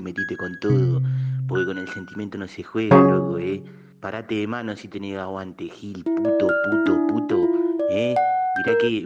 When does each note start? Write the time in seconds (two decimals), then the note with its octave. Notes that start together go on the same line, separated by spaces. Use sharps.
0.18 G#6
0.70 C3
1.55 F#6
2.91 C#3 F#3 G#4 C#5
6.06 E4
6.25 D5
6.49 F6
6.72 E4
6.86 D4
7.30 F4
7.43 E4
7.80 D5
8.16 F#5
8.56 G6
8.68 A#4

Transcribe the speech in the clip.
metiste con todo. Porque con el sentimiento no se juega, loco, ¿eh? Parate de mano si tenés aguante, Gil, puto, puto, puto, ¿eh? Mirá que,